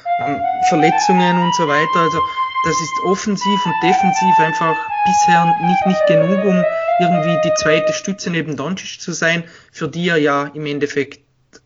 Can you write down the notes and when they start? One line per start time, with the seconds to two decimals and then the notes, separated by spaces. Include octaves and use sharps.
0.05 F5
0.43 F#5
0.62 F#5
0.79 G5
0.92 A5
0.98 G#5
1.17 A#5
1.42 B5
1.66 C6
3.41 B5
3.65 A5
3.82 F#5
3.90 G5
4.15 A5
4.89 G#5
5.56 G#5
5.63 G5
5.82 D#5
6.00 D5
6.16 D5
6.19 C#5
6.38 D#5
6.63 E5
6.88 F5
7.12 D#5
7.50 D#5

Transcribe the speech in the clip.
ähm, Verletzungen und so weiter. Also das ist offensiv und defensiv einfach bisher nicht, nicht genug, um irgendwie die zweite Stütze neben Doncic zu sein, für die er ja im Endeffekt